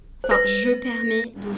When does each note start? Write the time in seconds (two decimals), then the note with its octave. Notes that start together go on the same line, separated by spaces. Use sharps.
0.24 C5
0.31 B4 A#6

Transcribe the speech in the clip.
enfin je permets